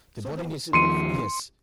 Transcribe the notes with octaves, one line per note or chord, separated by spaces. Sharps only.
D#2 D#3 F3 C6 C#7 D#7